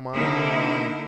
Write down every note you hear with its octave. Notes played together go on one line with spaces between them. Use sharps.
D3 A#3 D#4 E4 A#4